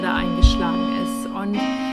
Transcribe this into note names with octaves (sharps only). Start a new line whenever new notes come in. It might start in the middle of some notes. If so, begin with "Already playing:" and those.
Already playing: A#3 C#4
C4 D#4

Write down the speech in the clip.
da eingeschlagen ist. Und